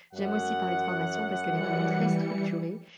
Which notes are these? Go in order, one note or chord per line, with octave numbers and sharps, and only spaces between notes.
F#2 F#5
E3 G3 C#7